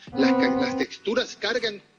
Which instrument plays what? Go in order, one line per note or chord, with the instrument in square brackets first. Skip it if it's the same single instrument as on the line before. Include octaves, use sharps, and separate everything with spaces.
[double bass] B3 C4